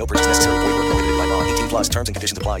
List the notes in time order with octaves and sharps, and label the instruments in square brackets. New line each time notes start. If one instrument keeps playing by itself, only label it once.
[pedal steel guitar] D4 F#5 [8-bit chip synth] A#4 B5